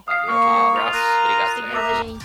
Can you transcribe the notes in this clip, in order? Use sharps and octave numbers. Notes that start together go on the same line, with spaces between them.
F5 D#6 C7
A#3 C#6
F4 F7
A#4 A#5 F#6 D#7
A#4 E5 D6